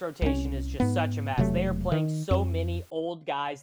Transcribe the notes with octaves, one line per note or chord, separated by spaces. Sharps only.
C2 C#4
G#2 B3
E1 C3 F#3 A3
D#3
F2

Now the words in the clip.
rotation is just such a mess. They are playing so many old guys.